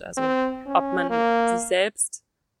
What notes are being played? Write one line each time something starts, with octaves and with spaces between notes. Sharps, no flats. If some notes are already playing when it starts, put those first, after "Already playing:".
C4
C#4
A#3